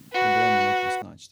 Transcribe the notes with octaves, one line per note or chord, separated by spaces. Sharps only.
F#4 B4